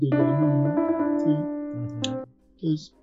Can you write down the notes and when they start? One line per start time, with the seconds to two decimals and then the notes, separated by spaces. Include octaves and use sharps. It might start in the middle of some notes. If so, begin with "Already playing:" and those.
0.12 D4
0.19 E4
0.43 D4
0.65 D4
0.77 E4
0.88 E4
0.99 D4
2.02 C4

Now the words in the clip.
de la Luna. ¿sí? Entonces